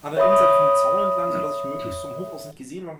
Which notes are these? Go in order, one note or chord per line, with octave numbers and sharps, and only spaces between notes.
C#5 E5 B5 D#6